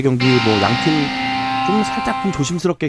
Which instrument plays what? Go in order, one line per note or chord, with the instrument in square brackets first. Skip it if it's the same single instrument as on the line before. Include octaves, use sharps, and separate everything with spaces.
[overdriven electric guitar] C4 A#4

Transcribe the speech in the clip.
경기 뭐 양팀 좀 살짝금 조심스럽게